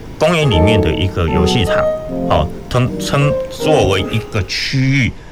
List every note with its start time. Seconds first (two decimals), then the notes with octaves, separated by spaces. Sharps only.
0.42 G#4
0.51 A2 F#3 A#3 D#4 A4
1.28 C2 B2 F#3 A4
1.36 G#4
1.45 A4
1.67 D#5
2.05 F2 C3 F3 A3
2.83 F#2 D#3 G3 A#3 D4
3.21 C5
3.59 D#2 D3 F3 G#3 C4 A#4
3.98 G#4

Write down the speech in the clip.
公园里面的一个游戏场，哦，称称作为一个区域，